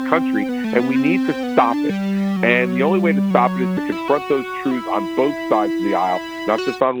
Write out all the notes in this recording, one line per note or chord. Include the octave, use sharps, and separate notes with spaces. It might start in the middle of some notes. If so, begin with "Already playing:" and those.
Already playing: C4
B3
A3
B3
C4
B3
C4
D4
G3
F#3
G3
F#3
D4
E4
F#4
E4
F#4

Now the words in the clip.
country, and we need to stop it. And the only way to stop it is to confront those truths on both sides of the aisle, not just on